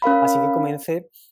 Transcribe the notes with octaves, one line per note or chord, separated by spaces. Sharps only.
C#4 A#4 F5 B5